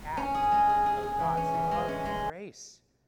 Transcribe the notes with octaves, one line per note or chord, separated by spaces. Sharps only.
C#4
G#4
G#3
G#4
G#4
G#4
E3
C#4
E3
G#3
C#4
G#3